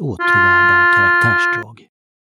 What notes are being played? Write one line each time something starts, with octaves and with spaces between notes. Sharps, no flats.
F4